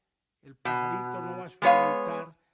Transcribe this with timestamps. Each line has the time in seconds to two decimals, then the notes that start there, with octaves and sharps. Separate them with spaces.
0.65 B2
1.62 G#3 B3 C#5 F5